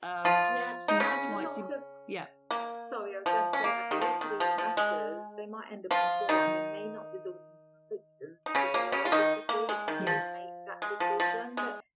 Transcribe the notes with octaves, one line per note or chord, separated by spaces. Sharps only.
F3 F4
D#4
C#3 C#4
A#3
F3
C#4
A#3
D#3
F3
D#3
F3
F3
G#3
F3 F4
D#3 D#4
D#4
C#3 C#4
A#3
C#3 C#4
F4
D#3 D#4
A#3
G#3
D#3
F3
G#3
F3
F3
G#3